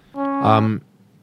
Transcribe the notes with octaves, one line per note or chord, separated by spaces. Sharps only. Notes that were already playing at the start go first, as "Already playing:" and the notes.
C#4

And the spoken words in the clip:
um,